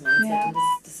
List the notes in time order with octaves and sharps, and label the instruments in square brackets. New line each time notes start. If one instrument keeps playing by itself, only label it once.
[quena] G6
G#5
B5